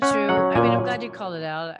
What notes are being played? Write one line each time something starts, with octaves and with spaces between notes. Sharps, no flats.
C#4 F#5
F#3 F#5
A#2 G#5